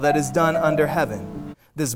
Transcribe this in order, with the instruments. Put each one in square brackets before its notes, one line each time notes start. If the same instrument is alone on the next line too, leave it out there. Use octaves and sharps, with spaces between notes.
[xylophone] F#5
[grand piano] G2 [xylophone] F5
[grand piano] E3 [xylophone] D#5
[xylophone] E5
D#5
[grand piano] G2 [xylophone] D5
[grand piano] A3
D3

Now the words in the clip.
that is done under heaven. This